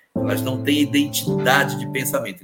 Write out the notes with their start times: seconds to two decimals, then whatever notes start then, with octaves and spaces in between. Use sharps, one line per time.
0.16 A2 A3 C4
1.27 D3 G3 D4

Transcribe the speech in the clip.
Elas não têm identidade de pensamento.